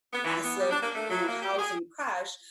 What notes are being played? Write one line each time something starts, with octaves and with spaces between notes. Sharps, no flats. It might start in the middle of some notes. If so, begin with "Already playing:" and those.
B3
E3
B3
G3
D4
A#3
A3
F#3
A#3
G4
G#4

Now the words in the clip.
massive, you know, housing crash.